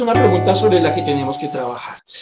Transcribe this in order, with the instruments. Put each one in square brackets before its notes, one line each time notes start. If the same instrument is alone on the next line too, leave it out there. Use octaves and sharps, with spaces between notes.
[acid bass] G#2 [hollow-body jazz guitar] D4 F#4 [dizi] F#5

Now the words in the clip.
una pregunta sobre la que tenemos que trabajar.